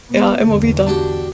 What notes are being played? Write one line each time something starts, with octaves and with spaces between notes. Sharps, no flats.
B3
E2 G#2 D3
D4 F#4 G4